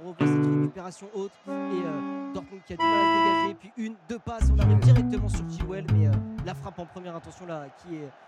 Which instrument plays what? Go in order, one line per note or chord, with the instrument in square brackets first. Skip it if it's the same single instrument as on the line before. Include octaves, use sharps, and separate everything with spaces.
[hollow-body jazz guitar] B2 D3
[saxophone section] G3 C#4
[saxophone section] A2 E4 [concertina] B5
[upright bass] C2
G#2
B2
B3
G#1
E3
D#3
G#2
A3
C#3